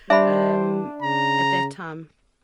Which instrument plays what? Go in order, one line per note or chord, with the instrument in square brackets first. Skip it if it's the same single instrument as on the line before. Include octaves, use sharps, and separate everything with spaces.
[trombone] G3 [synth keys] D4 [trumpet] C5 [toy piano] E5 B5
[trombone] C#3 [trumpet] A#5